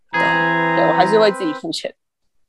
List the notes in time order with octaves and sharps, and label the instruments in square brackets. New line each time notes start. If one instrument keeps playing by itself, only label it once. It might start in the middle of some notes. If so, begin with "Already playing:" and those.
[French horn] E3 [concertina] C4 B4 [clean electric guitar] G#4 [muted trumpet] A#5